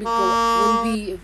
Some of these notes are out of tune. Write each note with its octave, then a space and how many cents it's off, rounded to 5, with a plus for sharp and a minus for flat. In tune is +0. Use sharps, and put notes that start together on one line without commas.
A#3 -20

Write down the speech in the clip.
we go when we